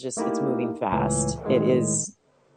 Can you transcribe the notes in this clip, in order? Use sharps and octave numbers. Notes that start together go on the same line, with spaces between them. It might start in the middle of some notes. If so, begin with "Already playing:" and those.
A3 A#3 D#4 E4 G4
C#2 A2 E3
A2 D#3 G#3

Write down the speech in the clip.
just it's moving fast it is